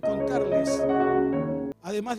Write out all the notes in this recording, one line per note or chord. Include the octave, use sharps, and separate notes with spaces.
C#2 D#5
C#3 C#5
C#2 C#5
C#3 D#5
C#2 C#5
D#5
C#3
F#4 F#5
C#2 F#4 F#5
C#3
D#2 C#5
C#3